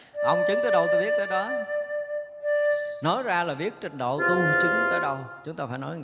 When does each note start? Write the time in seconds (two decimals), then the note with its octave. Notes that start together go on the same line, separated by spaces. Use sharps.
0.15 D5
2.42 D5
4.19 E2 C3 F4